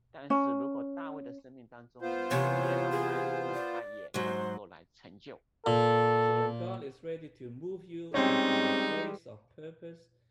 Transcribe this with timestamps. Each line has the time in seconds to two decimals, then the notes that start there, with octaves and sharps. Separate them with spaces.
0.30 C#4
2.02 B3 F4 C5
2.31 C3 E3 C#5
2.91 G#4
3.54 D5
4.14 G#2 F#3 C5
5.66 A#2 A4
8.14 G3 G#3 C4 C#4 D#4